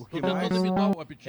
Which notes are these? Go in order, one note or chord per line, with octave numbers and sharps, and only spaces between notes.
F#3
F#3
G3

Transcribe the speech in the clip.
O Tô que tentando mais... imitar o apetite.